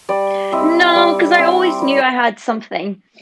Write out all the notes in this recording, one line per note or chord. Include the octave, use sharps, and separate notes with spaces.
G3 D5
C4 E4 D#5
G3 D5
C4 E4
G3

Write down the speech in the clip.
No, because I always knew I had something.